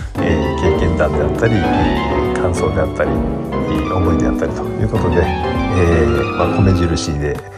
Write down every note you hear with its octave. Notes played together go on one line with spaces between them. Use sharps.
D2 C#3 E3 A3 C4 A5
A#5
B5
D#2 D3 G3 A#3 C6
G#1 G2 D#3 F#3 A3
F#5
G5
A2 F#3 B3 D4 G#5
A5
A#5
C6
D2 C#3 F#3 B3
G1 G2 D3 C#6
C#2 C#3 E3 G3 A#3
C#2 C3 D#3 G#3 B3 C6
D#6
D6
G2 D#3 G#3 B3
A#1 A2 F#3
D2 D3 F#3 B3 A#5
A5
G5
G#5
A#2 G3 C4 C6
D6
D#6
G#2 F3 A#3 E6
F6
D6
D#6
A2 E3 G#3 C4 E6
E6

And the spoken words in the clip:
えー、経験談であったり感想であったり思いであったりということで、えーまあ、米印で